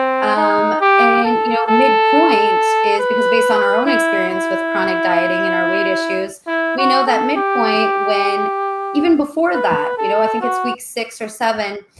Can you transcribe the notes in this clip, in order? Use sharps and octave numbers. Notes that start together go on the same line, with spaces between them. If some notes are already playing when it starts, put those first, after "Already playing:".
Already playing: C4
D#4
G4
A4
A4
B4
E4
E4
E4
F#4
A4
G4
B4
A4
F#4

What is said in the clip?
Um, and, you know, midpoint is because based on our own experience with chronic dieting and our weight issues, we know that midpoint when even before that, you know, I think it's week six or seven,